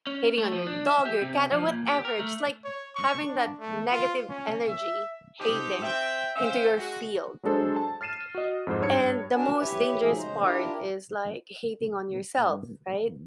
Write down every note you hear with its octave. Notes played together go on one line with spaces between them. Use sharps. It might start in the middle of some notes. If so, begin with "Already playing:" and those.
C#4
A3
F3
D4
E5
G4
C3
F3
A#2
G4
A#4
A3
C#5
C#6
D4
A3
F4
C#4
E5
F3 C4 D#4 G4
C4 E5 G5
C#4 C5 E5 F5 G5
G#3 F#4
F#3 G#3 D4 A4 C5
A5
F6 A6 C7 D#7 E7
F#4 D#5
F2 G#2 C5
G2 C#5 G#6 C#7
D4 F#4 A#4 G#5 A5
E4 G4 B4 C#5
B2 F3 A3 D#4 G#4
C#3 G#3 C5 A#5
D4 E4 F4 G4 A#4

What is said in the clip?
hating on your dog, your cat, or whatever. Just like having that negative energy, hating into your field. And the most dangerous part is like hating on yourself, right?